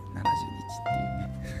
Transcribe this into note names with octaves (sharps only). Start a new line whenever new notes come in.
A#5
F5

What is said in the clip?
70日っていうね